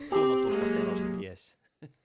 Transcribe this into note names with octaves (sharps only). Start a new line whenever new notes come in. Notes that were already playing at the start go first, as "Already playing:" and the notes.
C4 G4
F#3 G#3 A#3